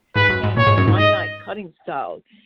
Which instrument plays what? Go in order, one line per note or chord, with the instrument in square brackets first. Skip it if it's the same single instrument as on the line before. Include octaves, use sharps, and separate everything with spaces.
[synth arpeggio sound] G#2 [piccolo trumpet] B4
[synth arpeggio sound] F#2
G#2
[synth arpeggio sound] A#2 [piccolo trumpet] C#5
[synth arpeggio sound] G#2
F#2
G#2
[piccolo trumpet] D#5